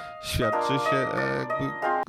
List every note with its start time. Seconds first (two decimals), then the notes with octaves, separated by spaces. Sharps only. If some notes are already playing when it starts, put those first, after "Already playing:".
Already playing: D#5 F5
0.41 D#5
0.52 A#3 D4 F4 F5
0.85 D#5
1.17 D5
1.50 D#5
1.82 G#3 C4 F4 F5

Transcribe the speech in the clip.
świadczy się e, jakby